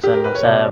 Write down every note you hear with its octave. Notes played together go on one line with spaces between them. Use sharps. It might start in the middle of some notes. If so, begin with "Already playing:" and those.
G4
A#4
B4
C#5
B2 D5